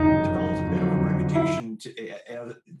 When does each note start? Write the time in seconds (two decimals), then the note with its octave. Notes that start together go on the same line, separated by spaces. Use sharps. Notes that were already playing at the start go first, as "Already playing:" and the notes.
Already playing: F#1 F2 C3 D#3 D#4
0.62 F2 D3 F#3
1.35 E4